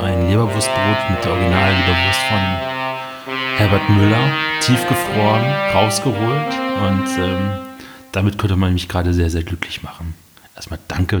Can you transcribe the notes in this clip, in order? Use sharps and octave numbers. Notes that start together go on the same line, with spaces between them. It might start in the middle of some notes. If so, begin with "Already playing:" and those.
Already playing: A#2
C3
A#2
C3
C3
C3
D#3
D#3
F3
G3
A#3
C4
C4